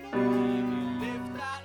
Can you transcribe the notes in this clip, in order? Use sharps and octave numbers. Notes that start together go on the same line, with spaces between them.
B2 G3 B3